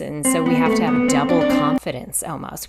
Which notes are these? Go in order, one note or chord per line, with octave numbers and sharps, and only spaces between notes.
C4
B3
A3
B3
C4
D4
D4
C4